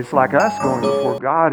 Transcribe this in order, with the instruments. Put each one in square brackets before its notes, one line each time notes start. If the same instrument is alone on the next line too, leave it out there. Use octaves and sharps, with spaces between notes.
[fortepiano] G2
[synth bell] G#5 E7
[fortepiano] F#2 A#2 D3 [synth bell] A#5 D6
[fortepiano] G#2 C#3 [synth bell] G#4 C#5 D6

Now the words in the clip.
it's like us going before God